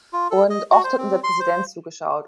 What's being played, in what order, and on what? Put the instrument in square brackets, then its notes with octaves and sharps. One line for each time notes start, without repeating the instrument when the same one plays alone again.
[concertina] F4
A4
D#5
F#4
C5
C4
C6
C5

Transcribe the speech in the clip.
und oft hat unser Präsident zugeschaut.